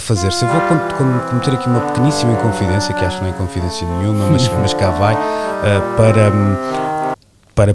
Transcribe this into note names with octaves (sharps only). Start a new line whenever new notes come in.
F4
G3
E3
C4
B3
D3
G2
F#3
D4
F#3
C#3
A3
C4
F3
D3
A3
D#4
G3
A#2
C4
C3
D#3
C3